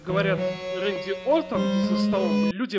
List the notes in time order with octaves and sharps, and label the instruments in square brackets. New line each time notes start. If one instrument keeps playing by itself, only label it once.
[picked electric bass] E3
[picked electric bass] F#3 [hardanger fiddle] C#5
[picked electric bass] G3 [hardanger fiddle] C5
[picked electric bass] G#3
[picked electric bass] G#3 [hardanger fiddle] B4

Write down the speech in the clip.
говорят Рэнди Ортон за столом, люди